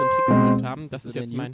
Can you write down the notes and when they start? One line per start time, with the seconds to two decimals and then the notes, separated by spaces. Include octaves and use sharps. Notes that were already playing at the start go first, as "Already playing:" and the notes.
Already playing: C5
0.28 B2 G#3 C4